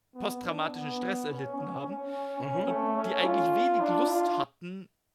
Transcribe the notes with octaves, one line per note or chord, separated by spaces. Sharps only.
B3
D4
B3
C#4
C#4
C#4
C#4
A3
C#4
F4
D4
F4